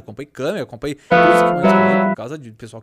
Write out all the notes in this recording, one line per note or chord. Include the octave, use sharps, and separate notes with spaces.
F3 A3 B3 F5
F#3 G3 B4 E5